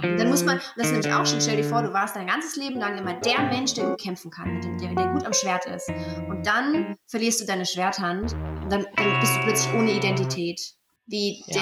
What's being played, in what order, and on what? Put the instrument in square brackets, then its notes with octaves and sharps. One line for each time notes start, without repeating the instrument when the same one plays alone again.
[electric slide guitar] F3
D#3
D3
[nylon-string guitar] F#4
B3 F4
G#4 A4 C5 C#5 E5 F5
G#2 C3 G5
D#2
F3 C4 C#4 F#4 G4 A#4
[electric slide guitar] F#2 F3 A#3
[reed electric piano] F#4
[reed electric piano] C5 [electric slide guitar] C#5
[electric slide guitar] F2 E3 D#4
G3 G#3 D#4
[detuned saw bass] D#2
[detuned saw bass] C3 [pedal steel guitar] E4 F#4 C#5